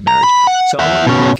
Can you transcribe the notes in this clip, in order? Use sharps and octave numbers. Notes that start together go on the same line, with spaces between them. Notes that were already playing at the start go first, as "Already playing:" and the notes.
A#5
B5
F#5
E5 F#5
B2 C#4